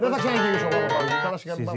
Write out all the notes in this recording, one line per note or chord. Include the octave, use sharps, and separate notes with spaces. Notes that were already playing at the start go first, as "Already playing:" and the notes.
D3 A4
G#4
G#3 A4
A2
G#3
D3 A#4
A4
D3 A#4